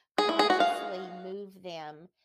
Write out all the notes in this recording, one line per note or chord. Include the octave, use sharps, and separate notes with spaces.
G#4
E4
G#4
F#4
F5